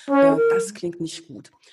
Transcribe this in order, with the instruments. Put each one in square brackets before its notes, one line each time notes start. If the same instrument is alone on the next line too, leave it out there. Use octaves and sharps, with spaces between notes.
[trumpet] C#4 [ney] C#5
[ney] A4
A#4